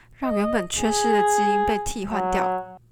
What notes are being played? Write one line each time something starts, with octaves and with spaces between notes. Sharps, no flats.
D#5
G#4
F#3